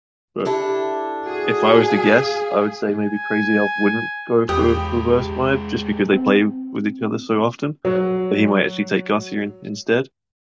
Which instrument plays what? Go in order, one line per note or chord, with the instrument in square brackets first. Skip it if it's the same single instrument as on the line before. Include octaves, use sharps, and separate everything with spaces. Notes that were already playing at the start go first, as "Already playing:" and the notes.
[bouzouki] D4 E4 A4 [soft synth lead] G4
[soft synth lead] F#4 [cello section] G#4
[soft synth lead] F5
[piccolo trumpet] G#5
[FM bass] E2 [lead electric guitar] G#3 B4 [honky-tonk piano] G4 [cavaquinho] D#6
[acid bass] C4
[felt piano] F#3 F#4